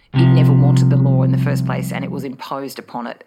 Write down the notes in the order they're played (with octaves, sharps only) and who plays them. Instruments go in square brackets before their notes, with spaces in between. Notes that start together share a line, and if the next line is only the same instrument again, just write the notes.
[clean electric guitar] C2 C3 F3